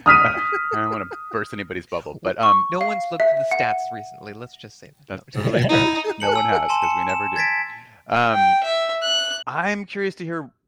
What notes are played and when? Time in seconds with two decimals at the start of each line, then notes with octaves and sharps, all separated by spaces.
0.06 D#6 F6 B6 D#7
2.43 C#6
2.81 F5
3.20 E5
3.51 F#5
5.69 D#4 E4
6.20 G#5 A5 C#7 F#7
6.36 G#5 E6
6.68 G#5 A5 C6 E7
6.82 A5 C#7
7.09 E7
7.36 G#6 A6 B6 D7
8.33 G5
8.63 E5
9.03 F#6